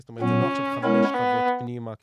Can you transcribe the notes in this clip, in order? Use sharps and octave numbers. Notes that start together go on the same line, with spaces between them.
A#2 F#3 B3 C#4
G#3 B3 C#4 E4 A#4 C#5
B3